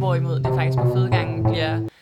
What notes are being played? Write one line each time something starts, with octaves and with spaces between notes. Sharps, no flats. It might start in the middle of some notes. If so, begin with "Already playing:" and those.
Already playing: C3
C3
B2
A2
A2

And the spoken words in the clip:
Hvorimod det faktisk på fødegangen bliver